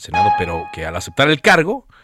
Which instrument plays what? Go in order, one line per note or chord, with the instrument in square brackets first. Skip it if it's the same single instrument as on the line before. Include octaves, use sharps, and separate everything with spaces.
[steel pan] G#5